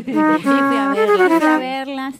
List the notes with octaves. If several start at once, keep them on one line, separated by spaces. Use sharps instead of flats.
D#4
C#4
A4
G#4
F#4
E4
D#4